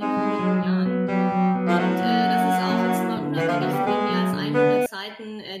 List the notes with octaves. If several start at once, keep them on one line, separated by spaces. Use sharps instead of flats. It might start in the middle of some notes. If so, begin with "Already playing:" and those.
Already playing: G#3 C4 D#4
G3
F#3
F#3
B3
F#3 G3
F#3
B3
F3
F#3 E4
A#3
C#4
C#4
A#3
E4
D3
D3 E3
F3
F#3 B3
G3
G#3 B3
F#3
D3
B3 D4